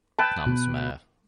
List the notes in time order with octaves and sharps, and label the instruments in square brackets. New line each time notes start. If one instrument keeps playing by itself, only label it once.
[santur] B4 G5 [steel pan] A5 E6
[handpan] B2